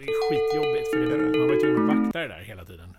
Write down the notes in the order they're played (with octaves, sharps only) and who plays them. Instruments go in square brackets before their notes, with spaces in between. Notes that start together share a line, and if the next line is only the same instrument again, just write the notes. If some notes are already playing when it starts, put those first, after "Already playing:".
[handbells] A4
F#5
A4
F#5
A4
A4
D#4
A4
D#4
A4
F#4
D#4
A3
C4